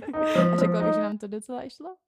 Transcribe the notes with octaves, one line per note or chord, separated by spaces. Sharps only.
D#4
F3
F3
D#4